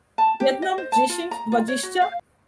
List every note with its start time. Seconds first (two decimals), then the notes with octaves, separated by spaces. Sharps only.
0.18 A5
0.40 G4
0.62 D#5
0.78 C5
0.92 A5
1.09 F4
1.31 A#5
1.52 F4
1.68 C#5
1.83 F#4
2.02 F5